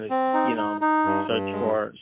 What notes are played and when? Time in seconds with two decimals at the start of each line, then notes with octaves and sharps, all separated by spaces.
0.10 C4
0.34 D#4
0.58 D#4
0.81 D#4
1.05 G2
1.28 G2
1.52 G#3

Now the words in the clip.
to, you know, search for